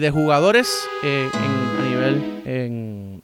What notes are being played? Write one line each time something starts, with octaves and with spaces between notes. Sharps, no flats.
F5
G4 G#4 B4
B5 D#6
A2 G#3 B3 E5
D#4 E4